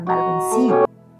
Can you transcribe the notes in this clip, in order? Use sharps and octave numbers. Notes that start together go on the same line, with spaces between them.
F#4 D#5 A#5
A3
B2 C#4 G4 C#5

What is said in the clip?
malo en sí.